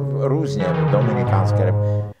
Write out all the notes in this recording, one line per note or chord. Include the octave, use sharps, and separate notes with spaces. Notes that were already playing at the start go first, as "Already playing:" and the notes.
Already playing: C#3
E3
D#3
C#3
B2
G#2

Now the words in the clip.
různě v Dominikánské republice.